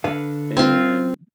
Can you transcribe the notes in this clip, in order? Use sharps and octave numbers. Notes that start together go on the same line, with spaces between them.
D3 B4 F5
C4 F4